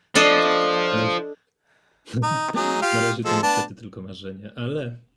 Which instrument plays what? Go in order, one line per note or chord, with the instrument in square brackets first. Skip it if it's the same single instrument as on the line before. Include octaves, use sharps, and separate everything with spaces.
[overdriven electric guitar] F3 [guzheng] D4 A4 D#5
[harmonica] D#4
F#3 D#4 G#4
F4 G4 F5
F3 G#3 A4
B3 D4 A5